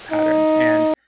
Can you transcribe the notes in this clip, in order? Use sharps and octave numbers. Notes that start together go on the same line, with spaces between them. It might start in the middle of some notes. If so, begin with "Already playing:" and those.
D#4